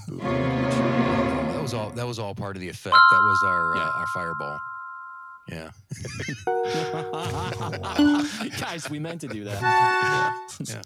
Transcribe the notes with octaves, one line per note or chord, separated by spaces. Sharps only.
D#2 C3 A#3 B3 F4 C#5
C6 E6 F6
F#4 A#4 F#5
D4 F#6
F#4 A5